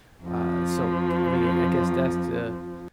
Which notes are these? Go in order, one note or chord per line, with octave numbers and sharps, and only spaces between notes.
F2 F3